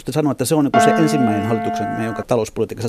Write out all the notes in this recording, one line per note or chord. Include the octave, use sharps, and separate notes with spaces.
A3 F5